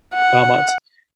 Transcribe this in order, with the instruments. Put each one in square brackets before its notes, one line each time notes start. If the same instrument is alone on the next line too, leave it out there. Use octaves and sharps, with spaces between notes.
[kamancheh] F#5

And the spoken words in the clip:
damals.